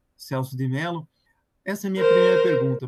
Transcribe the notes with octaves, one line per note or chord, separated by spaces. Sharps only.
A#4 C5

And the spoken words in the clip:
Celso de Mello. Essa é a minha primeira pergunta.